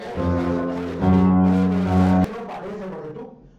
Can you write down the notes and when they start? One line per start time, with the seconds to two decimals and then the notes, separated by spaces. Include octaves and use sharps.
0.16 F2
1.00 F#2
1.85 F#2